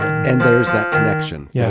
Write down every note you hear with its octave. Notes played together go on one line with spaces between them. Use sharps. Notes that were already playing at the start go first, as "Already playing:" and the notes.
Already playing: D#3
F3
F3
D#3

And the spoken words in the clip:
in. And there's that connection Yeah.